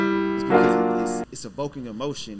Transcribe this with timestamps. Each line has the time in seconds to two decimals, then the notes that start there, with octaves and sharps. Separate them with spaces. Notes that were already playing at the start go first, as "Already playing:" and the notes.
Already playing: G3 E4
0.50 F#3 A#3 D4 F4